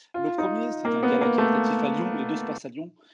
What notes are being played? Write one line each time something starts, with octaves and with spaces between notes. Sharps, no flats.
F4
D#4
A#3
B3
A#3
A3